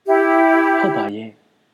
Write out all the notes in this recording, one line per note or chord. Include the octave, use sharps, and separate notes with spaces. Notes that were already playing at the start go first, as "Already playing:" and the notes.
E4 G4